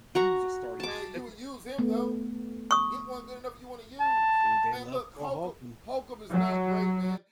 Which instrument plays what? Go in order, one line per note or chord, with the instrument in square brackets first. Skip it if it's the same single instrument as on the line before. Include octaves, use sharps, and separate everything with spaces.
[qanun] F#4 A#5 C#6
A5 D6
[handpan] A3 B3
[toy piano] C#6 D#6
[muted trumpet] A5
[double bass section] F#3